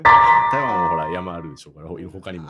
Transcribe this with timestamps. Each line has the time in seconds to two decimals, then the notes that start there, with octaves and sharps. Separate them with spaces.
0.05 A#5 C6 D6 A6 B6